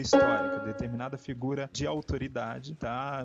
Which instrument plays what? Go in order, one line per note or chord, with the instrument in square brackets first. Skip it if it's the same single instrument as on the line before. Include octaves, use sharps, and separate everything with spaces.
[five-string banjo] C#4 C#5